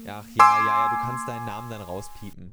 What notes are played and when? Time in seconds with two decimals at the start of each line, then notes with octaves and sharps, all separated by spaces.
0.39 G#5 C6 D6 E6